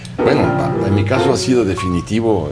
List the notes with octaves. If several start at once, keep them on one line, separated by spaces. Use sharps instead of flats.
B3 D#4 F#4 G4 A4 A#4
A#1 C#3 F3 G5 F6
A#2 E3 G3
C4 F4 F#4 A4 A#4 C5
F#3
C#6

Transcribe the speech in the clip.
Bueno, en mi caso ha sido definitivo